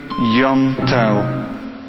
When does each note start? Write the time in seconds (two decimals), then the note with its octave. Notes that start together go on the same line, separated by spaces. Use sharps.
0.11 C6
0.78 B1 C3 E6
1.15 D#4